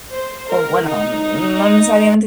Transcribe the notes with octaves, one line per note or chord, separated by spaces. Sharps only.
C5
A#4
D#4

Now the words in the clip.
O bueno, no necesariamente